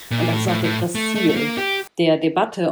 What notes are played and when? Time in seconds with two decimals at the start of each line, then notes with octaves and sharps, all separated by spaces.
0.11 A#2
0.32 A2
0.48 A2
0.64 A2
0.95 A3
1.15 A3
1.29 A3
1.36 A#3
1.58 G4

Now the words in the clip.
und das ist auch das Ziel der Debatte.